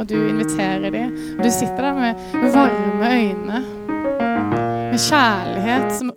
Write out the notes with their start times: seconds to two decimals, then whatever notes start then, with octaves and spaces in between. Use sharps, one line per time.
0.13 D#3
1.39 F#3
2.34 D#4
2.44 C#4
2.54 A#3
2.64 G#3
3.89 D#4
4.04 C#4
4.20 A#3
4.35 G#2
4.51 A#2
5.76 G#3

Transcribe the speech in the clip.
og du inviterer dem. Og du sitter der med varme øyne med kjærlighet som